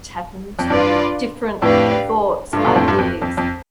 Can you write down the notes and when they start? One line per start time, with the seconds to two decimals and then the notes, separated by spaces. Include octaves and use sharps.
0.59 F2
0.70 G2 D4 F4 B4 D5
1.61 F2 A2 D4 G4 B4 D5 F5
2.53 G2 A3 D4 F4 A4
2.65 G2 B2
2.75 F2 A2
2.88 G2
2.98 F2
3.22 F2
3.37 F2